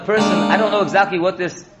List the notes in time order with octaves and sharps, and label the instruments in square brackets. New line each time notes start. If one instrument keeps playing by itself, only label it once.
[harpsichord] D#3 A#3 D4 [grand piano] G#3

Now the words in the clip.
person, I don't know exactly what this